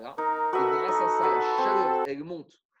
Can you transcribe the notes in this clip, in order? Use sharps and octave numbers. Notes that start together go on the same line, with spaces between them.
D#4 A#4
F#4 A4 B4 E5
D#4 A4
F#4 B4 E5
C4